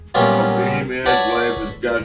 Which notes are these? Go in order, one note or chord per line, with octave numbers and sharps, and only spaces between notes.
F#2 A#2 F#3 G3 B3 F4
B4 C#5 D5 F#5 A5 C#6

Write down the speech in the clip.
of any man's life has got